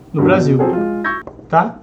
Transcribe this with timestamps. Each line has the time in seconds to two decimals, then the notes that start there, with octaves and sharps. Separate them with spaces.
0.18 G2 B2 D3 F#3
0.34 B2
0.59 F3 F#3 C4 G#4 A4
0.73 G#3 F4
1.04 C#6 E6 G6 G#6 A#6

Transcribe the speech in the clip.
No Brasil, tá?